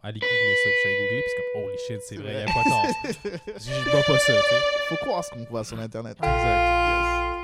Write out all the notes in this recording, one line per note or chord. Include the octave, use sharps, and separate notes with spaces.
B4
A5
D5
A#1 F4 A4 F5 G5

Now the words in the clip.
Allez googler ça. Puis j'allais googler, puis c'est comme, holy shit, c'est C'est vrai, il a pas tort. je bois pas ça, tu sais. Faut croire ce qu'on voit sur internet. Ah, exact. Yes.